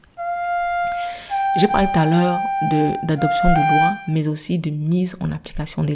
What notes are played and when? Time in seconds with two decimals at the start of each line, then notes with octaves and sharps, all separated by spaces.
0.19 F5
1.31 G5
1.69 G5
2.06 G5
3.18 F5
3.55 G5